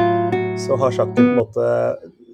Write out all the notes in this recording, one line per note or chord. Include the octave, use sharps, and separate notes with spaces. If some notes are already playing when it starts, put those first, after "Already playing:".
Already playing: A2 F#3 F4
F#4
B3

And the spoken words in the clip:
så har sjakken på en måte